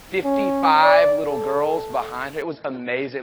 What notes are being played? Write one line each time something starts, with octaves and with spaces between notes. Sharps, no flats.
C#4
D5
A4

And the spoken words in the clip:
55 little girls behind her. It was amazing.